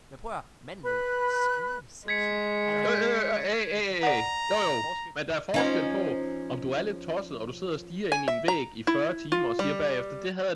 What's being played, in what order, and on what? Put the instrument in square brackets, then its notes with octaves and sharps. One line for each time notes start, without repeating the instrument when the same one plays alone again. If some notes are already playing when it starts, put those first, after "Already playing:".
[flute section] B4 B5 F#6
[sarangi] G#3 [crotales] G#6 B6 C#7
[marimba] D5 F#5 [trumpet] A#5
[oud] F3 C#4 D#4
[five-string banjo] G#5
E5
A#5
E4
F4
G3